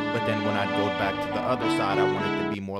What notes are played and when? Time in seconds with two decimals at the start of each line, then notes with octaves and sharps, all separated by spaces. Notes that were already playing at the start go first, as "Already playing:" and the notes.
Already playing: A2 E3 G#3 D4
0.15 G#3
0.44 B3
0.73 B3
1.02 G#1
1.32 B3
1.60 D3 E4
1.89 D3 F#4
2.18 G#3 E4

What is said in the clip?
But then when I'd go back to the other side, I wanted to be more